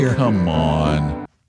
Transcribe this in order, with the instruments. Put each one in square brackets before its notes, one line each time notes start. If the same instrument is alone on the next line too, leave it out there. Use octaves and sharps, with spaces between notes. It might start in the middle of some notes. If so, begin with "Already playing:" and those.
Already playing: [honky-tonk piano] C3 G3 C5
G#1 G2 E3 G3
C2 B2 G#3 B3 E5
G5
G2 D3 F#3 B3